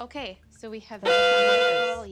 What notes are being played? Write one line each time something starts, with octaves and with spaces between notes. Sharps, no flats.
B4 F5